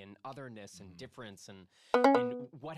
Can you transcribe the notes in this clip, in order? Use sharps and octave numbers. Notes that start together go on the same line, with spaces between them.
B3
C#4
B3